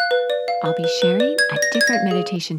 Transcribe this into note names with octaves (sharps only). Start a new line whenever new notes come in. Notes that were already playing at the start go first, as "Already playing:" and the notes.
Already playing: F5 F#6
B4
D5
F5
B4
B4
B4
D5
D5 G#6
D5
A#6
D5
G#6
A#6
F5
G#4